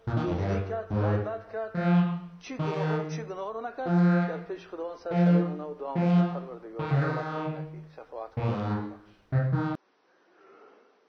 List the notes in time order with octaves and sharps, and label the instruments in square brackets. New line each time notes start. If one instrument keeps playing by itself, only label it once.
[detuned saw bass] A#2
D#3
F2
G2
G#2
F3
D#3
F3
F3
F3
D#3
C#3
D#3
A#2
G#2
C3
D#3